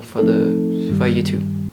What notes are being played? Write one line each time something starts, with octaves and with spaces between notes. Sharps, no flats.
F3 A3 C4 D#4 A4
G2 D#3 G3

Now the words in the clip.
for the for you two?